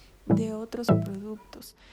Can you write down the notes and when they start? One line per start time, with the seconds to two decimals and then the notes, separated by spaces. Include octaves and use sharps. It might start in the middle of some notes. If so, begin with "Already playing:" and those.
0.30 A2 E3 G3
0.89 A2 E3 G3 E5